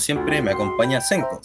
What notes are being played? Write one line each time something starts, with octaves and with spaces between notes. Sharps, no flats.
D2 F4 F#4
C#2 A#4 G5
C6
G5 B5
C5 E5 A#5